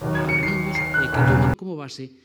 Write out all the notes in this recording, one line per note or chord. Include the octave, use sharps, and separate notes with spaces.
D#2 D#3 F#3
G#6
C#7
C7
C7
F#6
E1 E2 C#3